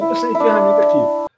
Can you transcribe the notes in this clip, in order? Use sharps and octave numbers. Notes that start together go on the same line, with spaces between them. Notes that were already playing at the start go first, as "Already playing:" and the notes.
Already playing: E4
E4
D4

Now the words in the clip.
Vamos pensar em ferramenta aqui.